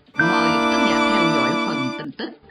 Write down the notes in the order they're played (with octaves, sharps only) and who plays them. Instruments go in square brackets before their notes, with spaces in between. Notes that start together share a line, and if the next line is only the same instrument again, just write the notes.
[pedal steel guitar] A#3 G6 [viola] D4 [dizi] E4 [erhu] D6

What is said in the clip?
mời tất giả theo dõi phần tin tức